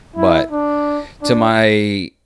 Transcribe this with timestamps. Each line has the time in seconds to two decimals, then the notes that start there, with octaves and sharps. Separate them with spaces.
0.16 E4
0.51 D4
1.22 D4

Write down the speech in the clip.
But to my,